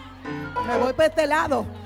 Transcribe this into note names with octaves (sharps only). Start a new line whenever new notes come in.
F2 D3
F6
F1 B4
C4 C#4 A#4 C5 E5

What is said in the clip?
Me voy por este lado.